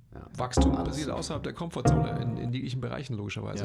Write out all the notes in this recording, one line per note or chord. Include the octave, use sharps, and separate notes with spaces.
C#2 C#3 F3 C4
C#2 C3 D#3 A#3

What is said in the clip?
Ja. Wachstum Alles passiert so. außerhalb der Komfortzone, in, in jeglichen Bereichen logischerweise.